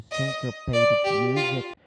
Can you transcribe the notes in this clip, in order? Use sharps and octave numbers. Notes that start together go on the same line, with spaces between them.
D#5
D5
G4
F4